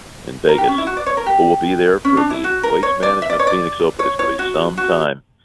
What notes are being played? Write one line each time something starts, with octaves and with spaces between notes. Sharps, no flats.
A#4
G4
C#4
E4
F#4
D5
C#5
A#4
G4
C#4
D4
E4
F#4
A#4
C#5
D5
E5
D5
C#5
D5
C#5
C#5
F#4
F#4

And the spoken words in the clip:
in Vegas. But we'll be there for the Waste Management Phoenix Open. It's going to be some time